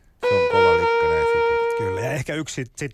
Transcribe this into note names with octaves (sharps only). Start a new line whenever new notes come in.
B4
A#4
A#4